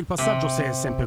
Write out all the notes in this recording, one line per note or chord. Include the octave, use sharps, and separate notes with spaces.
C3